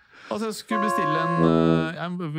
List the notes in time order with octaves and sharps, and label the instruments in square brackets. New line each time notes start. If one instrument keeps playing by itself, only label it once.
[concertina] F4 C#5
[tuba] E2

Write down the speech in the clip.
Altså, jeg skulle bestille en, eh, en